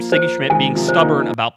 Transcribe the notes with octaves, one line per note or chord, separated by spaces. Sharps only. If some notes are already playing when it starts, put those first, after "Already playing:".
Already playing: F3 A#3
C5
D#3 G#3 G#5
C3 F3
C5
A#3 D#4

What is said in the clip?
Sigi Schmidt being stubborn about